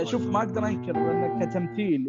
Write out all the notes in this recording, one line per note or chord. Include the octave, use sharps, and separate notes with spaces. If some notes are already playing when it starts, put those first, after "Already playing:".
Already playing: A3
B2
B2
A#2 G4
A#2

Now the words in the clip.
آه شوف ما أقدر أنكر إنه كتمثيل